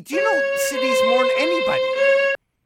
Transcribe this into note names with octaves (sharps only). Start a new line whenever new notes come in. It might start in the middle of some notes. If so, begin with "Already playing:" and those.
C#5
C5
C5
C#5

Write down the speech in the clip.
Do you know cities more than anybody?